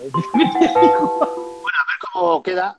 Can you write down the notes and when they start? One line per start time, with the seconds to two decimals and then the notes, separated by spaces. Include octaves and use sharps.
0.14 G4 C6
0.34 E4 G#5
0.44 G5
0.55 E4 F#5
0.65 F5
0.75 B4 A5
0.95 G4
1.16 F4
1.37 F4